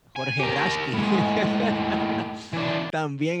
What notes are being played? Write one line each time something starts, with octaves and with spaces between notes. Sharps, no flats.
G#5
G4 A#4
A2 G#3
E3 D4